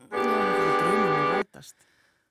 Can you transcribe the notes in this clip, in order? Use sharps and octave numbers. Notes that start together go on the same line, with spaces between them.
G#3 B3 D4 G4